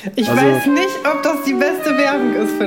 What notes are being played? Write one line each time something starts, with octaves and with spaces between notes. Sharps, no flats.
G#5
C5
C#5
F#4
D#5
D#4 G4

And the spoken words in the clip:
Ich also, weiß nicht, ob das die beste Werbung ist für